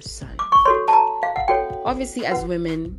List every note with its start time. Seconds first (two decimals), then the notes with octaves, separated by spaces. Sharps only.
0.39 D6
0.52 C#6
0.65 F#4 A4 C#5 C6
0.88 A5
0.93 A#5
1.23 F5
1.36 F#5
1.48 F#4 A4 C#5 G5
2.31 C#4 F#4 B4 F#5